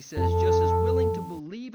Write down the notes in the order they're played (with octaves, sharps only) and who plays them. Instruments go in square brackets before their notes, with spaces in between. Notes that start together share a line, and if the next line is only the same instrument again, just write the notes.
[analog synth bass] F2 [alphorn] A4